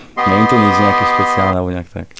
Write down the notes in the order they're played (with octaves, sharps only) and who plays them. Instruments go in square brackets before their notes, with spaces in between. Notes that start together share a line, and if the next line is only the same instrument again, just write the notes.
[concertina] B3 G4 D#5 C6